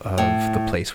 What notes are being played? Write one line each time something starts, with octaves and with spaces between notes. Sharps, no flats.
A2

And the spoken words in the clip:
of the place